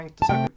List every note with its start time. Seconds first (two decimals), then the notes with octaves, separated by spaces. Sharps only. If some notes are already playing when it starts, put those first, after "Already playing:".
0.22 A5
0.29 C3 A3 G5